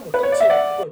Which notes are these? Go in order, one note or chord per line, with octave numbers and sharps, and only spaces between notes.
B4
C#5
D5
E5
D5 F#5